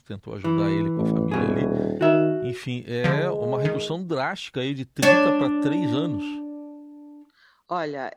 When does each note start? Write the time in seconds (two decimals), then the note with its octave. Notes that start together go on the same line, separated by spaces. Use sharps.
0.44 E3
0.97 A1
1.31 D#1 B2 G#4
2.01 D#3 F#4 E5
3.04 D3 F3 G#3
3.65 D#3
5.02 D4 C#5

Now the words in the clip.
tentou ajudar ele com a família ali. Enfim, é uma redução drástica aí de 30 para 3 anos. Olha,